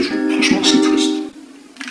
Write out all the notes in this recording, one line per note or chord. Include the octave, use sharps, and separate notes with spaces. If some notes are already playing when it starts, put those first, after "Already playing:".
C4 D#4 G4 G#6
C4 D#4 G4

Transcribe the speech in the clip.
Franchement, c'est triste.